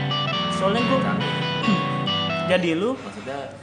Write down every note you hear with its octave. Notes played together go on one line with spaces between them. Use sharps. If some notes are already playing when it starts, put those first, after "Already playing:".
Already playing: C#3 G3 B3
D5
E5
E2 C#3 F#3 A3 D5
E2 C#3 F#3 A3 C#5
C#3 E3 G3 B3 B4
B4
C#3 E3 G3 B3 C#5
G2 E3 B3 D5
E5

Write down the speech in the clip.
Soalnya gue Capek itu. jadi lu Maksudnya